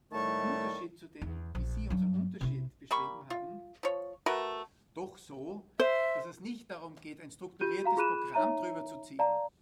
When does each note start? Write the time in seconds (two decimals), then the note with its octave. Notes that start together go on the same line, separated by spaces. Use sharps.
0.12 A2 D#3 G3 A3 A5 C#6
1.22 E2
1.55 A#1 F3
1.90 G2 F#3
2.41 C3 E4
2.91 G3 A#3 B5 C#6
3.30 F4
3.83 F3 C#5
4.26 A3 F#4 A#4 B4
5.80 C5 E5
7.61 F4 G4 G6 D#7
7.84 F#4 F5 A#5
7.97 F4 G#4 B5 F#6 D#7 E7
8.34 D#4 C#5 E5 A#5 D#7
9.19 D5 F5 A5 A#5